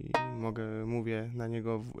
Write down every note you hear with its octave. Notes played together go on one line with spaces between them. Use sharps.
D#4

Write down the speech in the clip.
mogę, mówię na niego